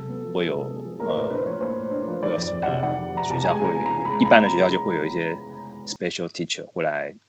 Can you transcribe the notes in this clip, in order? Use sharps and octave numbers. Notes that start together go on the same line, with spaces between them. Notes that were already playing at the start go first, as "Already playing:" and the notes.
Already playing: C3 F#3 G#3 A4
B3
F3
G#3 G#4
C3
B3
F3
A#3 A#4
C5
A2 B4
A#4
D4 B4
F3 C#5
A#3 C5
A2
D4
F3
D#3 D5
F2
F2
C3 F#5
D#3 F#5
F2
F2 A#5
C3 A5
G#3 G#5
C#3 A#5
B3
E3 A#5
G#3 B5
C#3 A#5
B3
A#5
E3